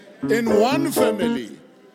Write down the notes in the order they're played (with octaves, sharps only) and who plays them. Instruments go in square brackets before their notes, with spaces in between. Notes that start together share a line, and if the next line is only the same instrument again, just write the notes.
[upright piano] C#3
A3 D#4 A4 C5
C#3
A3 D#4 A4 C5
A#3